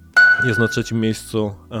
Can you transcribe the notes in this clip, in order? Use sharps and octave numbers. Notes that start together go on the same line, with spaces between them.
F#6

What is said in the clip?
jest na trzecim miejscu